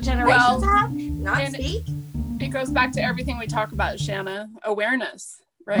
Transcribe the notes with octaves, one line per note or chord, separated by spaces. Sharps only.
C2 A#3
D4
C3
C4
A3
C2 A#3
C4
C3
D4
D#2
D3
D#2
D3
D2 A#3
A#3
D3 C4
D2 D4
C4
D3 A3
F3
D2
D3
D2
D3